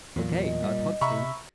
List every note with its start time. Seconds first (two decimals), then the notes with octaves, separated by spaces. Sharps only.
0.16 E2 A#2 F#3
0.41 D#5
0.62 G3
1.01 C3 E5 A#5 B5 C#6